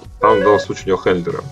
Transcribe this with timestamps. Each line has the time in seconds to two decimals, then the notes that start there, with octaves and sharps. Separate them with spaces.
0.21 B4
0.41 C#5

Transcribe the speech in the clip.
там, в данном случае, у него хендлера.